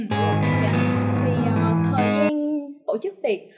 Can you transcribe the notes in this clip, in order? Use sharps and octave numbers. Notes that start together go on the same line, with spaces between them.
G#2 G#4
D#3
B3
G#2
A#3
F#3 B3
G#2
D#3
G#2
E3
G#2
G#3 D#4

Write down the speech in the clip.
đúng không ừ. dạ thì uh, thời gian tổ chức tiệc